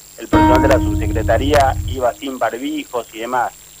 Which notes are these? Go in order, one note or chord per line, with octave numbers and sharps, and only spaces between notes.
D#1 G#1 F2 D#4